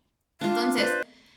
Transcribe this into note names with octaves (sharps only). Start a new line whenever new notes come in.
D4 F4 F5
B4 C5 D5